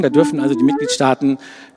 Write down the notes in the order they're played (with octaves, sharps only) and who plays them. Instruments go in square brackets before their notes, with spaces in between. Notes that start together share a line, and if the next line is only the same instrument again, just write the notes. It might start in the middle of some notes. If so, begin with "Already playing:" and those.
[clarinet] D4
D4
E4
C#4
A4
B4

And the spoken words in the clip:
Da dürfen also die Mitgliedstaaten